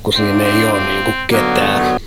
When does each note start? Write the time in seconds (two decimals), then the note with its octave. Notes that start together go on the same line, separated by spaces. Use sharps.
0.15 F#3 A3 C4 D4 F4
0.44 C4
0.73 C4
1.32 F#2 D3 F#3 A#3 B3
1.61 A3